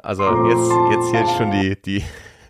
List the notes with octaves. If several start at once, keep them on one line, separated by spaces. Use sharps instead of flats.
C6
A#2 F3 A3 C4 A#5 D6
A5 C6
F5 A5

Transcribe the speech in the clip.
Also jetzt, jetzt hier schon die, die,